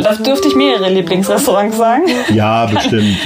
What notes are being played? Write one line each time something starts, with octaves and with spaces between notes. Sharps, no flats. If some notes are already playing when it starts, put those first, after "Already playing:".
D#5
A3
G4
E3
C5
C5
A3
B3